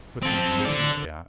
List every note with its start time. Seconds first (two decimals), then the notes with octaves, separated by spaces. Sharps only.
0.23 C4 A4
0.65 D3 D5